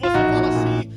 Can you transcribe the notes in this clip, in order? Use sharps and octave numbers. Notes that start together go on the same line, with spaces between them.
F4
A#1 D#4 F#4
A#2
A#2